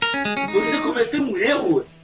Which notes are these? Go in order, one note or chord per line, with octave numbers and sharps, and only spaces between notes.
A#4
C#4
G#3
C#4
D#4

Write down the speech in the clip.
você cometeu um erro.